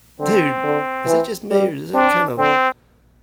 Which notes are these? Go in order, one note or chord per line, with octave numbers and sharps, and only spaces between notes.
D3 C4
D3
E3
G3
C4 D4
D3 C4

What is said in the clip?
Dude, is it just me or is that kind of.